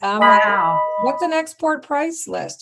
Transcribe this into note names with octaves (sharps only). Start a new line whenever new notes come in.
D#5 B5